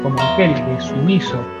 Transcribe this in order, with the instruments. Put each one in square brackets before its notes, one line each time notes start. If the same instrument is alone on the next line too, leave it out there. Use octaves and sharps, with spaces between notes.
[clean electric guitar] F2 E5 C6 [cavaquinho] F5 A#5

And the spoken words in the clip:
como aquel que es sumiso